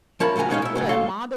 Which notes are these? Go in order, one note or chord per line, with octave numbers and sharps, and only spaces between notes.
F3 A#4 C#5 E5 A5 B5
A2 C#3 F#3 G#5 A#5
G3 G#3 C#4 D#4 C#5 F5
E4 E5
A2 C#3 F#3
D#2 A4 C#5 F5 C6